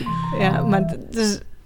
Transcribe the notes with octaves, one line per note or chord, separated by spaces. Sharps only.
D2 C3 E3 C6
A#5
D2 C3 E3 F5
E3 E5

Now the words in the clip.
ja, maar het is